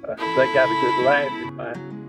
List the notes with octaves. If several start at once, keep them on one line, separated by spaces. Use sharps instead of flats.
E4 A4